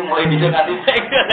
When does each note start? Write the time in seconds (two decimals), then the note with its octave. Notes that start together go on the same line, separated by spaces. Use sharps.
0.25 E3
0.30 D#3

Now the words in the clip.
mulai bisa nganti